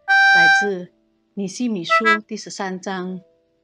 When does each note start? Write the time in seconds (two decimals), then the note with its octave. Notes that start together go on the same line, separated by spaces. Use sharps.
0.09 G5
1.90 E5
2.05 E4